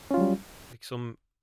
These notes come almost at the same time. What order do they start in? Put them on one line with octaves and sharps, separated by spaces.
C#4 F4 F#3 G3